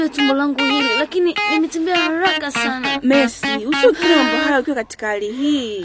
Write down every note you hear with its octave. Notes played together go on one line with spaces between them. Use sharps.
G#4
A#4
G#4
A#4
G#4
F4
D#4
A#3
C#4
A#3
C#4
C#4
D#4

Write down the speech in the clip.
ya tumbo langu hili, lakini nimetembea haraka sana. Mercy, usio mambo haya ukiwa katika hali hii.